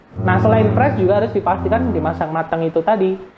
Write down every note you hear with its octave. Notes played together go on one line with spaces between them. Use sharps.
F#2 A2
F2